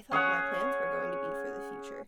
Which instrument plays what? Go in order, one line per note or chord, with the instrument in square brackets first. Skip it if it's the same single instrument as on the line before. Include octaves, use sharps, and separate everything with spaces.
[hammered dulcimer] C#4 G#4 C#5 F#5